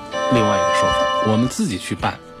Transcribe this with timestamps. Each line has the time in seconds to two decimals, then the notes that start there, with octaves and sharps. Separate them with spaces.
0.12 C4 D5